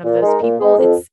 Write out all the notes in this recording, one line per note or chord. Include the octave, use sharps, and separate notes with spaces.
A#2
G#3 D#4 A#4
A#2
G#3 D#4 G#4
F2